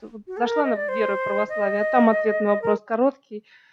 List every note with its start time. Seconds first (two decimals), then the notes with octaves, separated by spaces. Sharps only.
0.28 F#4
0.37 A4
0.47 A#4
0.64 D#5
0.76 D5
0.89 C5
1.49 D#5
2.62 A#4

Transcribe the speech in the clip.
Вот зашла на веру и православие, а там ответ на вопрос короткий.